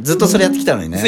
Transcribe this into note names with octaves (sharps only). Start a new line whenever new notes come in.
F#4
F3
G#3
C#4